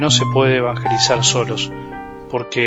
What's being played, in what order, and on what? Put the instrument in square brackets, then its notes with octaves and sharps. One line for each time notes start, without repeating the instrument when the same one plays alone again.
[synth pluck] B2
G5
C3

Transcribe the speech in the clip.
no se puede evangelizar solos, porque